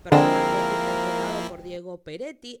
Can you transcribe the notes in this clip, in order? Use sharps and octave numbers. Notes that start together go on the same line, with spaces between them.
D3 F3 G#3 A#3 C4 E4 A#4